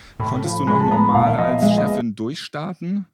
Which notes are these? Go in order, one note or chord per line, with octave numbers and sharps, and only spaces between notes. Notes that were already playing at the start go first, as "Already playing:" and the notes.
A2 B5
F3
G#3 B5
A5
B3 A#5
A#2 F5
E5
F3 D#5
E5
G#3 E5
D#5